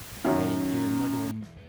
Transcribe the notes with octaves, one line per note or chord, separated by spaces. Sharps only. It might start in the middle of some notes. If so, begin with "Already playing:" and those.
F#2 D#3 F#3